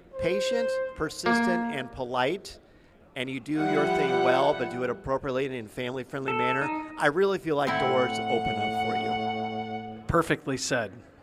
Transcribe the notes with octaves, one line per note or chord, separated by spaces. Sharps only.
C5
A#3
F3 G3 E4 F#5
A4
D#4
A2 C4 E4 F#5